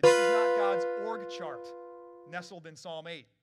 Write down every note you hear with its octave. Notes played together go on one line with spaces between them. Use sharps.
F4 B4